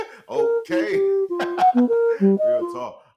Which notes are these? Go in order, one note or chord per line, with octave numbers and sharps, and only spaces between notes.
A#4
E4
G4
F4
F#5
B3
A#4
G3
D#5
F4